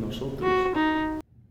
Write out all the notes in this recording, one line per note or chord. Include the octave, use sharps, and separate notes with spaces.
F#4
D#4